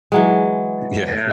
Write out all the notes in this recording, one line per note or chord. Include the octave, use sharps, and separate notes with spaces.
E3 F#3 G#3